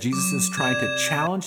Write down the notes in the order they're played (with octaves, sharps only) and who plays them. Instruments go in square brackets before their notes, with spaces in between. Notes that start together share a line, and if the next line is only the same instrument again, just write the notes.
[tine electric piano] F#3 [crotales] D6
[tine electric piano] C3 D5 [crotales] G#6 E7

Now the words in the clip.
Jesus is trying to challenge